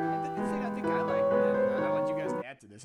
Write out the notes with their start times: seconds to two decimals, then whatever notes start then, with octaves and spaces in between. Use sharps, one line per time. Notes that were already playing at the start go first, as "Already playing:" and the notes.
Already playing: E3 G4
0.37 G#3 B3
0.83 E3 B4
1.08 C#5
1.31 G#3 B3 B4
1.54 C5
1.78 D#3 C#5
2.24 F#3 B3